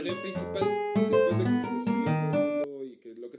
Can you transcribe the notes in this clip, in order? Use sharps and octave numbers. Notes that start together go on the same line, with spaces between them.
C#5
F2
G#4
A3
C5
A2
B3
A#4
A#3
D#3
D4